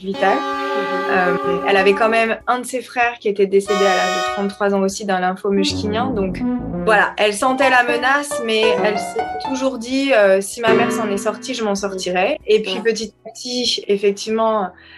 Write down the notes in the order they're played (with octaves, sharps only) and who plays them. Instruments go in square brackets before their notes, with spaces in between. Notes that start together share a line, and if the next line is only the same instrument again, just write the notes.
[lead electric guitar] C#4 [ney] G4
[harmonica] F#4 D#5
[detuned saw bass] D4
F#2
F#2
G#2
A#1
F1
B3
A1
F3
[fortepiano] G5
B5
D4
D5
B4
F#3
F5
F#5
A5
B2 G3 A3